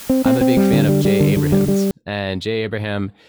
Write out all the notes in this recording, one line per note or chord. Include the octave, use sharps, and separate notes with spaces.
C4
C4
C4
G3
D3
G3
G3
D3
D3
G3
G3